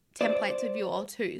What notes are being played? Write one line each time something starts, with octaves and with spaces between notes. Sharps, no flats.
C5 D5